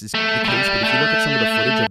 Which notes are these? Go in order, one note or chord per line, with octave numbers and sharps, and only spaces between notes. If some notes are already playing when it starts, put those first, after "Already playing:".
A3
A3
G3
A3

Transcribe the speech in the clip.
is the case, but if you look at some of the footage of